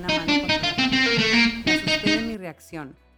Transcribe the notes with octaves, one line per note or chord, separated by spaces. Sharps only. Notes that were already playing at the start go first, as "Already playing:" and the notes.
D#4
D4
D#4
F4
C4
C4
A#3
A3
A#3
D#4
D#4
D#4